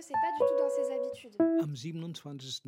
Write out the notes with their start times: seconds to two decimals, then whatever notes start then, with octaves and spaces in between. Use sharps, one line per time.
0.14 A5
0.40 B4 C#5
1.40 E4